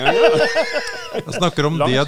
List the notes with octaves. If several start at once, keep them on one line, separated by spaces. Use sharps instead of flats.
A#4
B4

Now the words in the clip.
gangen. Jeg snakker om det